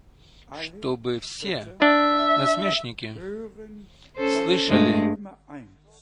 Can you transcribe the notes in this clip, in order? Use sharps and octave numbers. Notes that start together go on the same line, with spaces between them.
D4 E5
C#4 A4 C5
G2 G#3 A3